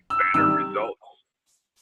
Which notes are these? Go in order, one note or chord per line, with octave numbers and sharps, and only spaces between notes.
E6
C3 D#3 G3 E6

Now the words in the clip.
better results